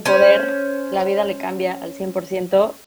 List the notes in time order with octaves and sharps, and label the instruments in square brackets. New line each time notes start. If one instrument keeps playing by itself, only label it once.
[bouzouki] C#4 C5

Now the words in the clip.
poder, la vida le cambia al 100%